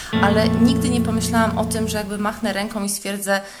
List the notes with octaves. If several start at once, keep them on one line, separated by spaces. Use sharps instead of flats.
F2 A#2 A3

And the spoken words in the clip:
ale nigdy nie pomyślałam o tym, że jakby machnę ręką i stwierdzę,